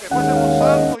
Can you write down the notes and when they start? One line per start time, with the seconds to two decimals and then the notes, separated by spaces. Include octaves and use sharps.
0.11 D#2 D#3 G#3 C#4 F#5
0.36 F5
0.61 D#5